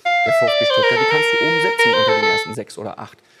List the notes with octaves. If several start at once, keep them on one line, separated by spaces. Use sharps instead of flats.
F5
E5
D5
C5
A#4
A4
A#4
A#4
C5
A4
A4